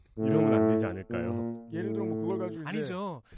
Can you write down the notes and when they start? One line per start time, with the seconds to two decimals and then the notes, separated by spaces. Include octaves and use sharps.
0.18 A2
1.10 A#2
1.71 A2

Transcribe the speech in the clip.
이러면 안 되지 않을까요? 예를 들어 뭐 그걸 가지고 아니죠.